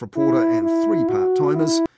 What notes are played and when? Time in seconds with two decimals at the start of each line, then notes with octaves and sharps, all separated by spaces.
0.16 E4
0.62 E4
1.08 F#4
1.55 E4